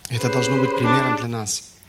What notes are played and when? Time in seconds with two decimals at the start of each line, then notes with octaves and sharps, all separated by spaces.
0.17 C#4 G4 G#4 B4 C5
0.83 D4